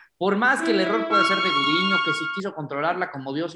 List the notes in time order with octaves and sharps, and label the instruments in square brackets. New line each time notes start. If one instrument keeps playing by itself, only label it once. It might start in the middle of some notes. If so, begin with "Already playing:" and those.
[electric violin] E4
[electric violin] C#6 [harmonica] F6